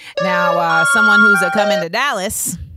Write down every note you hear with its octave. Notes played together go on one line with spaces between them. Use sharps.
C#5 D5
C#6 F6
G5
D#5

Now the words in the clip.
Now, uh, someone who's a coming to Dallas.